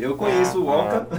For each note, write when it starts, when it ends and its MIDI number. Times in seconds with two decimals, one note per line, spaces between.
0.21 0.50 36
0.67 0.97 44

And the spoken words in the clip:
Eu conheço o Oca.